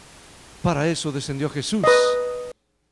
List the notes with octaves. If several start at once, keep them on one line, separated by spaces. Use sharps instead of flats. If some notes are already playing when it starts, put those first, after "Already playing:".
B4 D#5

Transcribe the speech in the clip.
Para eso descendió Jesús.